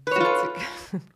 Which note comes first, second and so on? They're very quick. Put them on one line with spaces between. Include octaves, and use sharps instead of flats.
B4 C#5 F#4 F4 A4